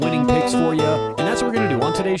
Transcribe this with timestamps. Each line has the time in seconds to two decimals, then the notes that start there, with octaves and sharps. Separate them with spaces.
0.02 B2 B3
0.28 B3
0.41 G3
0.53 B3
0.79 A2 A4
1.18 E3 G3 G4
1.56 A2 G4
1.82 A4
1.94 E3 G3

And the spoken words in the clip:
winning picks for you. And that's what we're going to do on today's